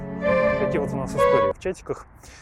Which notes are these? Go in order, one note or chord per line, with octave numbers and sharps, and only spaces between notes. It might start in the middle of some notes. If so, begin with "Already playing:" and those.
Already playing: C#3 F#3 A3
C5 D5
B4 C#5